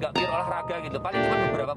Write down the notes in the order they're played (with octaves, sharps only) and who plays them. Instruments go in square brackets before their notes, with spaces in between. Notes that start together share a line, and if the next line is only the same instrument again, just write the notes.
[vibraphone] D#5 D#6 [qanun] A5 A#5
[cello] A#2 D4 [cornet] G4 [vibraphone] A4 E5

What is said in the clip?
nggak pure olahraga gitu. Paling cuma beberapa